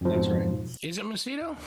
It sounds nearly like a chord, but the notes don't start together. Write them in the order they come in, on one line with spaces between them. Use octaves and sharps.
F2 F3 G#2 B2